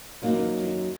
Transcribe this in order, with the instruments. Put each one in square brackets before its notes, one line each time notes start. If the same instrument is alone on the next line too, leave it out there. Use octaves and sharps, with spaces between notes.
[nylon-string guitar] F#2 F#3 A#3 D#4 F5